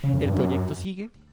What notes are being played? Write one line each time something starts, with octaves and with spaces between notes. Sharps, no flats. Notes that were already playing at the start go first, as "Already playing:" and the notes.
C#3
F2
G2
F#2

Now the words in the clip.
el proyecto sigue,